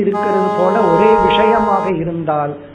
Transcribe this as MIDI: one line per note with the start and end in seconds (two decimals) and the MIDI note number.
0.13 1.89 56
0.13 1.89 68
0.64 2.00 70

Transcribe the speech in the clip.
இருக்கிறது போல ஒரே விஷயமாக இருந்தால்